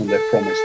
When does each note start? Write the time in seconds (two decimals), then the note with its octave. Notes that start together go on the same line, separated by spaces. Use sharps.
0.08 A4
0.43 A4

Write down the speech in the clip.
on their promise